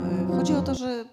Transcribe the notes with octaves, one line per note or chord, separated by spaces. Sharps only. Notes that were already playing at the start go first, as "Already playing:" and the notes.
Already playing: F#2 F3 C4
F#2
F3 C4
F2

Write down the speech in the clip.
Y, Chodzi o to, że